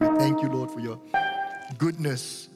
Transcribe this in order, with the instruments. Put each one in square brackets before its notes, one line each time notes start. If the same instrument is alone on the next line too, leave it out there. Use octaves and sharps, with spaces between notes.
[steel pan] D#4
G5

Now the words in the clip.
We thank you, Lord, for your goodness